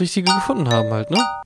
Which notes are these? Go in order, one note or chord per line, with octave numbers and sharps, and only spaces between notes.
G5 A#5 D#6 F#6
D5
G5 A#5 D#6 F#6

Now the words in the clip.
Richtige gefunden haben halt, ne? Und